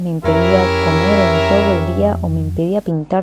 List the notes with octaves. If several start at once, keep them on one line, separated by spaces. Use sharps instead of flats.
F2 C#4 E4 G4 A#4 E5